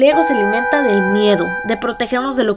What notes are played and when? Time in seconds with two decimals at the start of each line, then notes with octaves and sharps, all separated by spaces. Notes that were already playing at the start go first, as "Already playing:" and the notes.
0.12 B4 G5 G#5
2.19 G4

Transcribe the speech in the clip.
ego se alimenta del miedo, de protegernos de lo